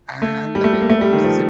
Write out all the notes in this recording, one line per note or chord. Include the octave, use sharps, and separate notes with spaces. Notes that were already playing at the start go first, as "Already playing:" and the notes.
A3
G3
A3
G3
A#3
A3
G3
D#3
F3